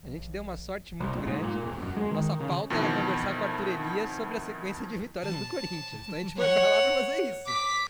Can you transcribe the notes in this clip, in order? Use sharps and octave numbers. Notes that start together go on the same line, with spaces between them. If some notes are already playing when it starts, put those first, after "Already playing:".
A#1
C2
A#2
G#2
A#2
E1
F#2
G#3
D#3
C#3
F2 B2 D#3 E3
A5
C#5 F#5
D6 B6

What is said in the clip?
A gente deu uma sorte muito grande. Nossa pauta era conversar com o Arthur Elias sobre a sequência de vitórias do Corinthians. Então a gente foi para lá para fazer isso.